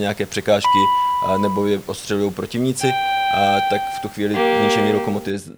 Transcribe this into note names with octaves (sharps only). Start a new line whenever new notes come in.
B5
G5
A#3 G4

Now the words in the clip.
nějaké překážky, a nebo je ostřelují protivníci, a tak v tu chvíli zničení lokomotivy